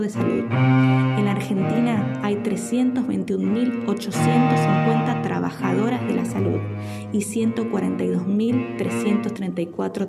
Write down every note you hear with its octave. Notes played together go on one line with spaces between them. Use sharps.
A#2
C3
A#2 D#3
C3
A#2
A#2
A#2 D#3
C3
A#2
G#2
A#2
A#2
A#2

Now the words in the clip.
de salud. En la Argentina hay 321.850 trabajadoras de la salud y 142.334